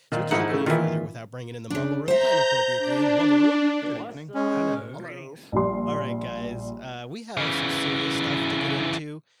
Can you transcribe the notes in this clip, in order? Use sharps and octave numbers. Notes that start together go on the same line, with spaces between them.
A#2 D#3 C4
G#2 E3 F3 D#4 E4 F#5
C#3 A3
A#2 D#3 E3 F4 E5
C#3 D4
C5 E5 A#5 G6
D4
G#3 C#4
A#1 G3 C6
C#3 E3